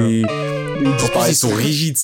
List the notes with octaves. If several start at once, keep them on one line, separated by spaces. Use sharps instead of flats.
E5
D3 D4 D#5
C#5
C5
B4
C#5
D#3 D#4 C5
C#5
F3 F4
F#3 F#4